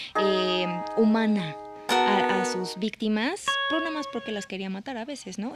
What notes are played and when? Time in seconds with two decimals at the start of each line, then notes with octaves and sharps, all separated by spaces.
0.15 D#4 G#4
1.89 B3 F#4 A#4 A5
3.48 C#5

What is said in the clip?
eh, humana, a, sus víctimas, pero nada más porque las quería matar a veces, ¿no?